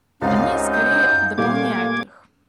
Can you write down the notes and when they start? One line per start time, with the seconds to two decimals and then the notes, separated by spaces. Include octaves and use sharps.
0.22 C#2 F#2 C3 D#4 F5 A6
0.72 G6
1.01 F5
1.38 A#2 G3 A3 F5 D6 G#6